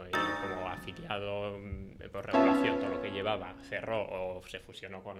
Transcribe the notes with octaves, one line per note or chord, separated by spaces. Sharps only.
D2 D#4 F#4 E6 A6
B3 C#4 F4 C#5 E5 A5